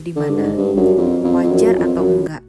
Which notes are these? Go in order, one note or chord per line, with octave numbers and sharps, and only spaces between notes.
D3
G2
G#2
G2
F#2
F2
F2
F2
F#2
F2
F#2